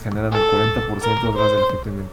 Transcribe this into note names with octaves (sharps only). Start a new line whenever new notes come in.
A4
A#4
C5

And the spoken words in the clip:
generan el 40% de gas del efecto,